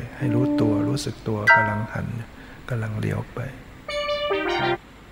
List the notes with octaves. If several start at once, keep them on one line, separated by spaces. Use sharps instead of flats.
D4
E5 A#5 E6 F6 G6 B6
D5 C#7
D5
D#4 G4
F4 F#5 G5 A#5
C3 G3 F4 G4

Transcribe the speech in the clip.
ให้รู้ตัวรู้สึกตัวกำลังหันกำลังเหลียวไป